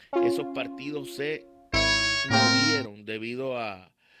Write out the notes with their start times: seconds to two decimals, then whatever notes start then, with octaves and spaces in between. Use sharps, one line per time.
0.13 C#4 F4
1.73 G#1 E4 C#5 D7
2.30 A2 A#3 C4 A#4